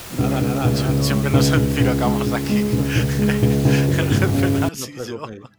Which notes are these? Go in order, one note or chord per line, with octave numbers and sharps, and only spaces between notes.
C#2
C#2
C#2
C#2
G#3
C#2
C#2
C#2
G#3
C#2
G#3
C#2
C#2
G#3
C#2
C#2
F#2
G#1
C#3